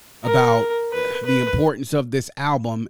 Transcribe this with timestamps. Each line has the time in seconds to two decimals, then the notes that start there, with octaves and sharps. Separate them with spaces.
0.25 A#4
0.92 B4
1.25 B4